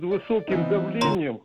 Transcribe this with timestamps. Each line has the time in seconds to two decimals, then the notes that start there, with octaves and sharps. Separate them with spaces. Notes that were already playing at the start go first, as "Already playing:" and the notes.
0.11 D5
0.48 E3 B3 C4 D#4
1.01 A#2 D3 C#5 A#5 C6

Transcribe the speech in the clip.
высоким давлением